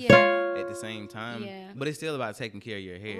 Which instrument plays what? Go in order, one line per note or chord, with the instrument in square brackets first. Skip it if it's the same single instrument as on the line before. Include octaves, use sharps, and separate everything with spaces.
[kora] F4 C#5